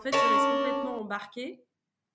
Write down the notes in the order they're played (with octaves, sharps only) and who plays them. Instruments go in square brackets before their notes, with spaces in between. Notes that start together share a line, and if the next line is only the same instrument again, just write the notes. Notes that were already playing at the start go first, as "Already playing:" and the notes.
[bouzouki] C#4 D4 A#4 A5